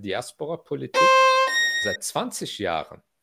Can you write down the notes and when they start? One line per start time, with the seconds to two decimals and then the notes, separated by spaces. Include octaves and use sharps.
0.94 C5
1.50 A#6